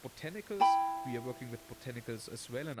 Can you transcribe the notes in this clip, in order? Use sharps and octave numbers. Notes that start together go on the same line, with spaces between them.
E4 G5 B5